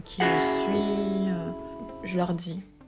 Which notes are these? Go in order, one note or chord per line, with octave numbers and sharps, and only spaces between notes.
C#4 E4 F#4 G#4 F#5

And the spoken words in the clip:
qui je suis. je leur dis.